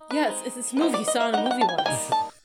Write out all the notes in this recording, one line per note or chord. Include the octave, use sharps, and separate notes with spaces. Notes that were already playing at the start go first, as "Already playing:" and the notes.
Already playing: D#4
B4
G#3 C4 D#4
B4
G3 B3 D#4 C5
D5
D#5
E5
G3 B3 D#4 F#5
G5
F#5
A5
G#5
G5
G3 A#3 D#4 G#5
A5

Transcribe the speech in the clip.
Yeah, it's, it's this movie he saw in a movie once.